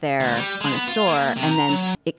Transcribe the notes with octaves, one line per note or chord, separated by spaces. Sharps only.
D2
G3
G#3
B3
F4
A#3
C3
A#5
F#3